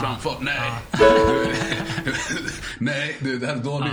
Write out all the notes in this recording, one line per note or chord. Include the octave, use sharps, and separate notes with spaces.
E4 A4 B4 C#5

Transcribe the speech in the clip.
framfart, nej. Du, nej, du, det här är dåligt.